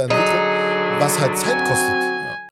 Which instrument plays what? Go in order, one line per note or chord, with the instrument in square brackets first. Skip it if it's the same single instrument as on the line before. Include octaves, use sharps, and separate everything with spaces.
[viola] D3 F#3 [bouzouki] D#4 [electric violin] G#4
[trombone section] C4 F#4 [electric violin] G#5